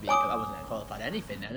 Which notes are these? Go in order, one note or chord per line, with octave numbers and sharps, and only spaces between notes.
C#5 G#5 D6 D#6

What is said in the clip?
be, I wasn't qualified anything then